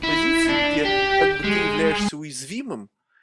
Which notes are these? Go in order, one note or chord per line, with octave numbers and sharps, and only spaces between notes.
E4
D4
G4
G#3